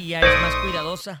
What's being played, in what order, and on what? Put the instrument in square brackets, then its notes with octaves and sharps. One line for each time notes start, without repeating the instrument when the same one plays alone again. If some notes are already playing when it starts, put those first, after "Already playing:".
[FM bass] A#1 [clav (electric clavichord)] A3 D#4 D5 [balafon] C5 [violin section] C6 C#6 D#6